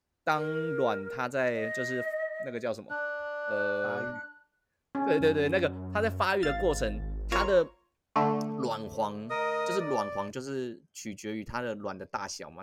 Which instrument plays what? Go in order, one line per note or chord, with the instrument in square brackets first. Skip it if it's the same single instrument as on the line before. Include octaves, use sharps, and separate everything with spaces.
[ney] A#4
D#5
[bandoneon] D4 [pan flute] F#6
[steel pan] C#4
[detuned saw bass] F#2
[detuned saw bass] G#1 [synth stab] F5 A6
[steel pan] F4 [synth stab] A#4 [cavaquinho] C#5
[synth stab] D3 A3
[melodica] A#4 D#5 D#6
D5